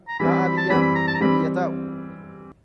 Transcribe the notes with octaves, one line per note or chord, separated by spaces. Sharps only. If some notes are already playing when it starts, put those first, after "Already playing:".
A#5
E3 G3 C4 B5
B5
B5
A5
E3 G3 C4 B5
B5
A#5
A5
A#5
E3 G3 C4 B5